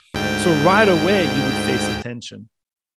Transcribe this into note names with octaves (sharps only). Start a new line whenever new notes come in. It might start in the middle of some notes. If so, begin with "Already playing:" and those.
D2 G#2 G5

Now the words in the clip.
So right away, you would face a tension.